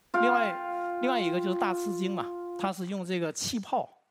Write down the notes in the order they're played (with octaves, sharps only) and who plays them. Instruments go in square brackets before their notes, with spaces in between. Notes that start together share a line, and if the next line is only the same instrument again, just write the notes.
[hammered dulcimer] F4 F5 G5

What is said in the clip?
另外，另外一个就是大翅鲸嘛，它是用这个气泡